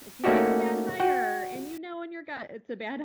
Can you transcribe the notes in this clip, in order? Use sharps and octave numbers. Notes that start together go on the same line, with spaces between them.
A3 A#3 C#4 D#4 F#4 G4
F#4 F#5 G5